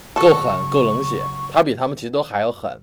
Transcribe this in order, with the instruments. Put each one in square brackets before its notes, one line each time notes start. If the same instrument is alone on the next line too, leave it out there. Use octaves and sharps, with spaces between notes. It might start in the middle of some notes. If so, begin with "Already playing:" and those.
[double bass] C#3 F#3 [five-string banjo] F#4 A4 [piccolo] C#6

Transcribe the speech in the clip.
够狠、够冷血，他比他们其实都还要狠。